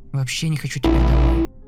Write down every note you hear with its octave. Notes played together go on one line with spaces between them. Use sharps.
A#1 E4